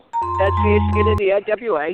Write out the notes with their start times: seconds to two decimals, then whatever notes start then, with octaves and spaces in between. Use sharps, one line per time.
0.13 A#5
0.22 F2 C6
0.35 F2 A#5
0.47 C6
0.57 G#3 A#5
0.76 G#3
0.93 F2 C6